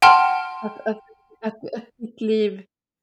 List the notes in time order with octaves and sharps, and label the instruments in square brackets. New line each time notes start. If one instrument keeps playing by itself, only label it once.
[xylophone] F#5 G5 A5 C6 F6